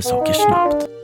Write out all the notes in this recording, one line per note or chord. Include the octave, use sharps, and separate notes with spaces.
B3
D#4
G#4
F4
D4